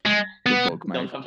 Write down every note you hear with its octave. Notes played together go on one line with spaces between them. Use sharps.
G#3
B3